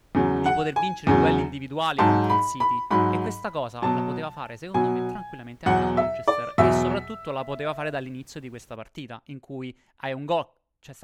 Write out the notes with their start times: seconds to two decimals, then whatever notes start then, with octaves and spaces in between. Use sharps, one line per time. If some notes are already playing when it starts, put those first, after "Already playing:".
0.15 E2 C#3 F#3
0.46 F#5
0.76 G#5
1.07 E2 C#3 F#3
1.98 G#2 F#3 A5
2.30 B5
2.60 B5
2.91 G#2 F#3 B5
3.82 B2 F#3 A5
4.74 B2 F#3 G#5
5.66 E2 B2 F#3 F#5
5.97 E5
6.28 D5
6.58 E2 B2 F#3 E5